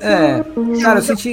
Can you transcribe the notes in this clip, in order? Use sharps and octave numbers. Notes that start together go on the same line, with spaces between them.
D#4
A#3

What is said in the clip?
É, cara, eu senti